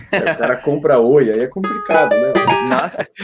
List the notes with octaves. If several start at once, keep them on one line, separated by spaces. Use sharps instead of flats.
G#4
B4 G#5
D5
G4 G#4 D5
G4 G#5 A#5